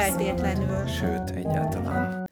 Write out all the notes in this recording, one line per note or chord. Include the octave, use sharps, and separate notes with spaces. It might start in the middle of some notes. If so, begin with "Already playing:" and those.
Already playing: D#2
F3 C#4
C4
E2
B3
C3 G#3
A3
E2
A3
F#3
F#2
D#3 G#3
A3
F#2
A#3
F#3 B3